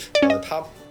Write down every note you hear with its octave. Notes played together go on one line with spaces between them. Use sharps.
D5
C#4
D#5